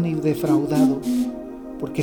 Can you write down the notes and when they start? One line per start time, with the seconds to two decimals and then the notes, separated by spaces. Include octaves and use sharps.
0.47 D#4
0.75 C4
1.04 B3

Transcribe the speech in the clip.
ni defraudado, porque